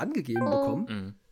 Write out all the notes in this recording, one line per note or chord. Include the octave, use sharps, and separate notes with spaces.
G5
C5
D4
C#4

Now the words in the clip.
angegeben bekommen mhm.